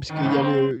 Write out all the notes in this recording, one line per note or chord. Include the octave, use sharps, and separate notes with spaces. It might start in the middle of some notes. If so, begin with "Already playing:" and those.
D#3
G#2
C#3
A#3
C4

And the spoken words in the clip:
puisqu'il y a le.